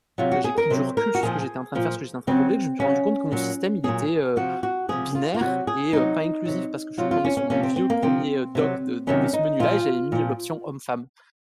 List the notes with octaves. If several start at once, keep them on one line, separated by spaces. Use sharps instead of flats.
C3 F#3 F4
F#4
G#4
A#4
C3 F#3 C5
A#4
F#4
A#2 F3 G#4
A#2 F3
C#3 F#3 C4
C#3 F#3 C#4
A#2 F#3
A#2 F#3 G#4
C3 F3 F#4
F#4
C3 F3 G#4
F4
F4
C3 D#3 F#3 F#4
G#4
C3 D#3 F#3 D#4
C3 F#3
C3 F#3 F4
F4
C#4
C#4
C3 F3 C#4
C4
C4
A#3
C3 F3 C4
C3 D#3 F#3
C3 D#3 F#3 C#4
D#4
A#2 F3 F4
A#2 F3